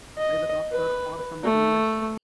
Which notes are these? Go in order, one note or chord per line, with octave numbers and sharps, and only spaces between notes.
D#5
B4
A3